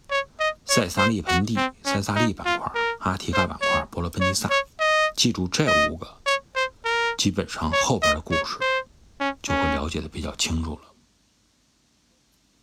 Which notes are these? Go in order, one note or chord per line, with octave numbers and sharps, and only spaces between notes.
C#5
D#5
C#5
C5
F#4
C4
C#4
D#4
F4
A#4
C5
C#5
C#5
C#5
D#5
D#5
C#5
C5
A#4
C#5
D#5
C#5
C5
C#4
C#4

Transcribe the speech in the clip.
塞萨利盆地、塞萨利板块、阿提卡板块、伯罗奔尼撒。记住这五个，基本上后边的故事就会了解的比较清楚了。